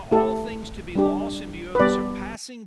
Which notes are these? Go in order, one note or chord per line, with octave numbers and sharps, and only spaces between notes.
A3 E4 G4 A4
G3 D4 G4
B4
G3 B3 G4 D5